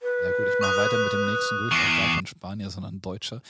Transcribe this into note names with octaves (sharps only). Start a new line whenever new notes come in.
B4
C#6 D#6 F#6
E2 C#6 D6 C7